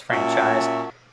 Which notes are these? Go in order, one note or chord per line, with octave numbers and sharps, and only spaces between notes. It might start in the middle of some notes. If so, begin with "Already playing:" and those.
A#2 C#4 F#4 E5 G#5 A5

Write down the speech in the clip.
franchise,